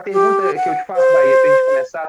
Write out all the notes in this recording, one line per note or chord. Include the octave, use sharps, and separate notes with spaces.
G4
F#5
C5